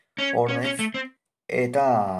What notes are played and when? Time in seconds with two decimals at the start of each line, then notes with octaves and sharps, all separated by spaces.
0.18 C#4
0.48 C#4
0.64 C#4
0.79 A3
0.94 C4